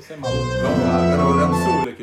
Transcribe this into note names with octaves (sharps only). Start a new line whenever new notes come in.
B1 C5
F2 F3 B3 E5
C#6
A5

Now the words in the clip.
Você é maluco? Vamos lá, eu quero olhar no seu olho aqui.